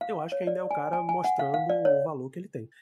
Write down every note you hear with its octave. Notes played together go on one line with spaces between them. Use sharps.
F5
C#5
D5
G#5
G#5
G#5
F#5
F5
F5
D5
C#5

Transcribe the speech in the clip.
Eu acho que ainda é o cara mostrando o valor que ele tem.